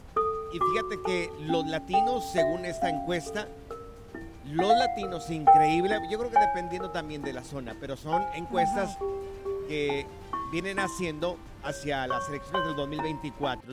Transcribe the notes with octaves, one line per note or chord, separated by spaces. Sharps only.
A4 D#6
F#4 D6
A4 A5
C#4
A4 G5
F#4 E5
C#4 F5
A4
A#4
E4
E4 F#5
F5
F#5
A#4
A#4 G5
E4
C#5 G#5
A#4
E4
E4
C5 G#5
E4 G5
G4
G4
E4 A5
E4 C#6
E4 C6
E4
C#5
C#5 C#6
C#5 C6
E4 A#5
E4 A5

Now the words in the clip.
y fíjate que los latinos, según esta encuesta, los latinos, increíble, yo creo que dependiendo también de la zona, pero son encuestas que vienen haciendo hacia las elecciones del 2024.